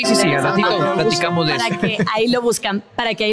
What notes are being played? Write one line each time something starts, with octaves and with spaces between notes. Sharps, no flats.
C4 F4 G4 E5